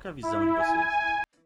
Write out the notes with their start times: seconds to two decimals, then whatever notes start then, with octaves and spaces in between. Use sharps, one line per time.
0.23 E4
0.59 G#5